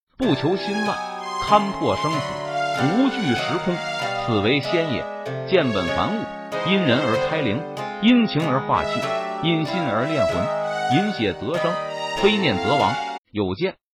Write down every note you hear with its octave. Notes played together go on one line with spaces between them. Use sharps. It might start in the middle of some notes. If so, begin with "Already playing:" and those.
C3 E3 G3 A#3 A5
G#5
F#3 B3 D#4 G4
C6
D#3 F#3 A3 C#4
C6
D3 F#3 A3 B5
F5
G3 C4 F4 A4 F#5
F#5
D#3 F#3 A#3 D#4 F5
F5
B2 G3 B3
G#3 B3 D4 E5
C3 F3 A3
C#5
F3 G#3 C#4
E3 G#3 B3 D#4 C5
C5
D3 G3 B3
G#3 C4 F4
D#3 G#3 B3
E5
F#3 A3 D4 G4
G3 C4 E4 F5
E5
D#3 G#3 C4 D#4
F#5
D#3 G3 A#3
D#3 G3 A#3 D#4 B5
A#5
A2 F#3 A3 C4 A5
F5
G3 A#3 C#4 F#4 F#5